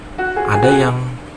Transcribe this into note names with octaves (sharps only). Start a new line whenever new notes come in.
F#4
G#4
G#4
F#4
G#4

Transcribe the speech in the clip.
ada yang